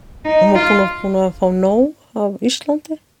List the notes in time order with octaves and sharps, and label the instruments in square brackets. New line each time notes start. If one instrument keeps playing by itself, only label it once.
[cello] D#4
F4